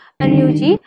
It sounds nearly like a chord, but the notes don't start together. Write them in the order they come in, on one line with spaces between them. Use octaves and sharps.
D3 G3 D#3